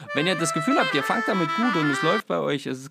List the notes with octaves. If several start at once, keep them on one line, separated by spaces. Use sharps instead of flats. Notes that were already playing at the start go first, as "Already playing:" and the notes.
D5
C5
D5
E5
E5
E5
C5
G4
A4
E4
E4
D4
E4
F4
G4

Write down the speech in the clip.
Wenn ihr das Gefühl habt, ihr fangt damit gut und es läuft bei euch, es